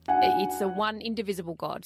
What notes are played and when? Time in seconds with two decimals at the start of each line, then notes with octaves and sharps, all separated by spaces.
0.08 F#5 G#5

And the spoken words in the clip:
it's a one indivisible God.